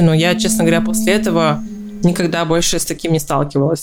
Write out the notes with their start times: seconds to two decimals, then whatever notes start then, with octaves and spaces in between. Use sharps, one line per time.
0.13 A3
1.66 G#3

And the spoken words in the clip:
Но я, честно говоря, после этого никогда больше с таким не сталкивалась.